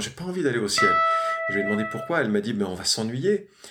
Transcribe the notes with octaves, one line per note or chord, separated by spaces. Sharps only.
E5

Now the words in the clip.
J'ai pas envie d'aller au ciel. je lui ai demandé pourquoi. Elle m'a dit mais on va s'ennuyer.